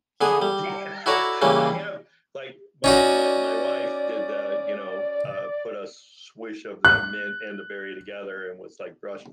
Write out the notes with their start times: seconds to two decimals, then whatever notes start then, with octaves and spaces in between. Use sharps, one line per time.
0.21 D3 B3 G#4
0.42 G3
1.06 E4 F#4 A4 C#5 D5 A#5
1.42 C#3 E3 G3 A#3 C#4
2.84 C#4 D#4 F#4 D5
6.85 F#6